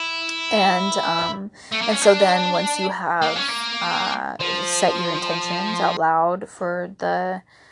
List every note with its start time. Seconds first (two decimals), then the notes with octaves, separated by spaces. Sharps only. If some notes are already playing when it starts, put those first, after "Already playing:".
Already playing: E4
1.72 A3
1.82 A#3
1.92 C#4
2.01 D4
3.22 A#3
3.36 C#4
3.49 A#3
4.40 F3